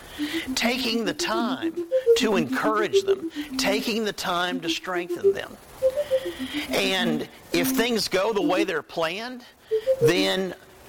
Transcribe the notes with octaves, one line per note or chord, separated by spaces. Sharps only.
D4
E4
C4
A#3
C4
C4
D4
F4
F4
A#3
C4
E4
F4
C5
A#4
C4
A#3
C4
D4
F4
G4
G4
E4
D4
C4
C4
E4
F4
F4
G4
C5
D5
C5
F4
C4
D4
C4
C4
A#3
C4
D4
E4
A4
C5
A#4
D4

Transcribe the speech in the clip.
Taking the time to encourage them, taking the time to strengthen them. And if things go the way they're planned, then